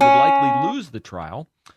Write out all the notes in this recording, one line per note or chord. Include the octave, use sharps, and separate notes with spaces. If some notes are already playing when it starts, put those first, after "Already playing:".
C#4